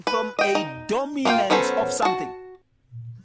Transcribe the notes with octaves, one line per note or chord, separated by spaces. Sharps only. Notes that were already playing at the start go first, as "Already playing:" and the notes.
B4
D#5 G5
D#4
A#3 B3 F4 F5 G5
F#3 B3 C#4 A4 C5
F#4 A5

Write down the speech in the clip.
from a dominance of something.